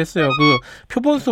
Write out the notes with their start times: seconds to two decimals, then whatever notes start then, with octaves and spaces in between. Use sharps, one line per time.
0.18 D#5
0.29 D#6
0.39 C#6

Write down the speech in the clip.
했어요. 그 표본수